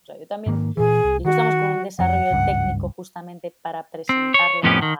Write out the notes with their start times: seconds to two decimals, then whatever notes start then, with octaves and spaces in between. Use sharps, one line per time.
0.46 G#2 D#3 A#3
0.77 A#2 E3 G#4
1.04 C2
1.25 D#3 F#4
1.99 F1 F2 F3 F#5
2.30 G#1 C#2 G2
4.09 C4
4.34 C#5
4.63 F2 A2 F3 B3 C#4 G4
4.82 D#3